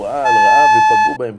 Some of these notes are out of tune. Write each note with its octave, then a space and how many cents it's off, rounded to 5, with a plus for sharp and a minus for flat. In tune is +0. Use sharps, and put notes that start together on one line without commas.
A5 -30